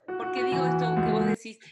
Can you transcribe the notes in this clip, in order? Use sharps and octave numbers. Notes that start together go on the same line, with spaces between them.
F#4
F#4
F#4
E3
F#4
F#4
C#2
A3